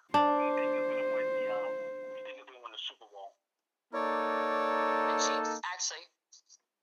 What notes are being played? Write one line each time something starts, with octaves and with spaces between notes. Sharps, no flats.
D4 C5
A#3 D#4 A4 C#5 D5